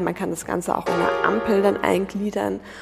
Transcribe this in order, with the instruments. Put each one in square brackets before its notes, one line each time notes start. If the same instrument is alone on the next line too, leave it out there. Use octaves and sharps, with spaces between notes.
[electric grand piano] F4 G4 G#4 A#4 C#5 A5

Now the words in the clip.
Man kann das Ganze auch in einer Ampel dann eingliedern